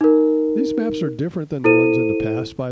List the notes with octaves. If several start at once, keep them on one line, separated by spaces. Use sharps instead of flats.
D#4 A#4
E4 A4 C5 D#7